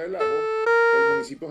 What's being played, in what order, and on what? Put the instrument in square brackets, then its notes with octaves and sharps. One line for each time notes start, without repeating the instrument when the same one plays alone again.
[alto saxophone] A4
A#4